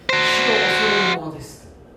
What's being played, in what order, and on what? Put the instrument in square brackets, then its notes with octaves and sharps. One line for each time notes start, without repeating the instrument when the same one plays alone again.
[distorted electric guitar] F#4 C5